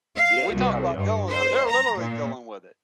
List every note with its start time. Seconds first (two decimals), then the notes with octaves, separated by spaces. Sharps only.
0.15 F5
0.52 C2
0.96 G2
1.30 C5
1.69 A#5
1.99 A#2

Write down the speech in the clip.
Yeah, we talk about dealing with they they're are. literally dealing with it.